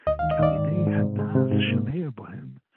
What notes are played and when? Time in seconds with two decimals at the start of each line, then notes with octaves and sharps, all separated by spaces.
0.07 D2 D#5
0.19 F5
0.23 D#3
0.31 D#5
0.39 D#3 D5
0.55 G#2
0.71 G#2
0.87 G#2
1.03 C3
1.19 G#3
1.35 C3
1.51 G#2
1.67 A#3